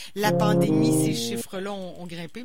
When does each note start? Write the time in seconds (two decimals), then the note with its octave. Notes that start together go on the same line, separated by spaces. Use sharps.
0.25 C#3 F3
0.67 C3 D#3
1.08 A#2